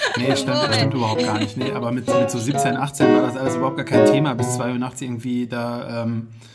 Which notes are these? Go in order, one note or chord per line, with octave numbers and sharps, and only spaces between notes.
G#3 C#4
A2
E3 B3
G#3
C#4 F#4 C#5
C#3
G#3 D#4 F#4
E3
G#3 D#4 F#4 C#5
B2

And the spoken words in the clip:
Nee, stimmt, stimmt überhaupt gar nicht. Nee, aber mit, mit so 17, 18 war das alles überhaupt gar kein Thema, bis zwei Uhr nachts irgendwie da ähm,